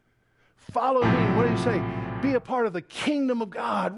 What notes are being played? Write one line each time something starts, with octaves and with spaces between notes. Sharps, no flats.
A#1 A2 C3 F3 F#3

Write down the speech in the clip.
Follow me. And what do you say? Be a part of the kingdom of God.